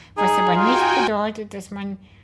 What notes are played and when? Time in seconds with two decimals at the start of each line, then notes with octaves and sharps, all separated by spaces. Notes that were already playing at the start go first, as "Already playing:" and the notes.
0.17 D#4 G#4
0.56 F4 F#4 G5 G#5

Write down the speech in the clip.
was aber nicht bedeutet, dass man